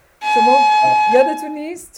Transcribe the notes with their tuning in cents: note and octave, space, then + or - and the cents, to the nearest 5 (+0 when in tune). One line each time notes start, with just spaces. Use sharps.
G#5 +40